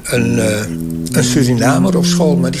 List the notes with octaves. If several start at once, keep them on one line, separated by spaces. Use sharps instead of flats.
F#2
E2
B2
C3
F3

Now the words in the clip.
een, een Surinamer op school... maar die